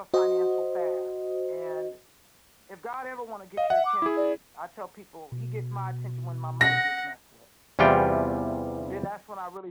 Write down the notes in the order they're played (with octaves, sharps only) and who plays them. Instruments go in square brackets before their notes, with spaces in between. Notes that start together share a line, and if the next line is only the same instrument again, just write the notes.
[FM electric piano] F#4 C5 D#5
[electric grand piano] D#5 [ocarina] F5
[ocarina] E5 [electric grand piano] F#5
[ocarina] D6
[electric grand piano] E4 G#4
[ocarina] D5
[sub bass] B2
[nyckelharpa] F#5 [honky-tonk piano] A#6
[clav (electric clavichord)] E2 C3 E3 G3 F4 G5